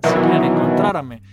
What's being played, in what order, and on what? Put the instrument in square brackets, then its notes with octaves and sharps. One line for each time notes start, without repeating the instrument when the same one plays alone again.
[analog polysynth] B2 D#3 E3 F#3